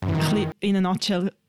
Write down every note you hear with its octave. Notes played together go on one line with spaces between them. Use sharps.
F#2
E3
D#3